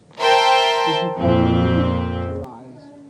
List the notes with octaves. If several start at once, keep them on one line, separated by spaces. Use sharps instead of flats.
A#4 C5 E5 G5 A5
F2 A#2 C4